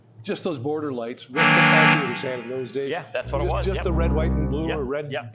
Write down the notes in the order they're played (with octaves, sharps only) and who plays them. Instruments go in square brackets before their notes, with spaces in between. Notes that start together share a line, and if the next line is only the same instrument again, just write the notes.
[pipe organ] D#3 E3 F#3 A#3 D4
[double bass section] B1
C2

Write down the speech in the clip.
Just those border lights. That's what all theaters had in those days. Yeah, that's what it just, was, Just yep. the red, white, and blue, Yep, or red, yep.